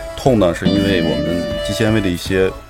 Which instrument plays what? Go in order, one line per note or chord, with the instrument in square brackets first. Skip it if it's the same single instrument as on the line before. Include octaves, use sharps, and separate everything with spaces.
[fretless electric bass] F3 A3 B3 [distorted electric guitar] D5